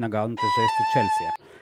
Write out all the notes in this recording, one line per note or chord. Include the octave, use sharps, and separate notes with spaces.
B5
A5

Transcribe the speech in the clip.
negaunantis žaisti Čelsiją.